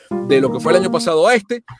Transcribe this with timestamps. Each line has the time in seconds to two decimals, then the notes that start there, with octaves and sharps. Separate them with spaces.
0.11 G3 F4
0.29 D#3 G4
0.47 A#3 A#4
0.64 A#3 A#4
0.70 G4
0.82 A#3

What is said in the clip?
de lo que fue el año pasado a este.